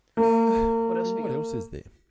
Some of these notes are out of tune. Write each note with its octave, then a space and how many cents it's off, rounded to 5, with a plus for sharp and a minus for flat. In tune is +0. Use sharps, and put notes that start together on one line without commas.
A#3 -35